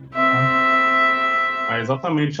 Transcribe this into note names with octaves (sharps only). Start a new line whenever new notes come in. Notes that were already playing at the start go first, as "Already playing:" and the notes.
C4 E5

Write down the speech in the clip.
Tá? Ah, exatamente.